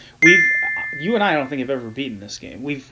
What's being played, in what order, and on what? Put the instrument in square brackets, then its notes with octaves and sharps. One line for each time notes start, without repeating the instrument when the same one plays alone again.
[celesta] A6 C7